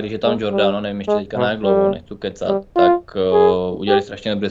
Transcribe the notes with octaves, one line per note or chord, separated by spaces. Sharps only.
G#3
G3
G#3
B2
G3
G3
F4
G#4
G4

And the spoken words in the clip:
když je tam Giordano, nevím ještě teďka na jak dlouho, nechci kecat, tak uh, udělali strašně dobře,